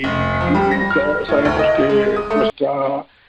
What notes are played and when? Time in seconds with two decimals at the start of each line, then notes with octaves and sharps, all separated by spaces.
0.04 F1
0.41 F3
0.55 G3
0.71 A#6
0.90 F6
1.28 A2
1.45 D2
1.59 D#5
1.89 G#3
2.17 D#6
2.30 A3